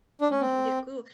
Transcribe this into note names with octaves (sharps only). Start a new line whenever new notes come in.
D4
C#4
C4